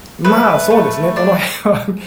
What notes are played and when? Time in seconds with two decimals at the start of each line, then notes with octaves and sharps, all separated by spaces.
0.25 A3 B4
0.70 A3
1.16 D4 D5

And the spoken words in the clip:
まあそうですね。この辺は